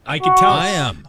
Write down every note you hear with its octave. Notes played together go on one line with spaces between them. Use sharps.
F#4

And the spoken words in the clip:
I could tell. I am.